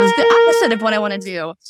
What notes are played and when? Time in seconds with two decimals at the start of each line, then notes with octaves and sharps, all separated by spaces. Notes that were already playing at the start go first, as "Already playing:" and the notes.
Already playing: A#4